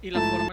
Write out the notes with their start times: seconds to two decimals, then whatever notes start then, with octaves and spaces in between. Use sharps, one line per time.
0.14 G#2 F3 A3 E4 A5